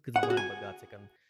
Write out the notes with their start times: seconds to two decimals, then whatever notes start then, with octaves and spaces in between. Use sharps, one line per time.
0.16 F#5
0.23 G#4
0.30 F#4
0.37 G#5